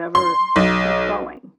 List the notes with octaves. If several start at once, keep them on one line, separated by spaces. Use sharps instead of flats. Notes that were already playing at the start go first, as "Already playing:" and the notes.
C6
B1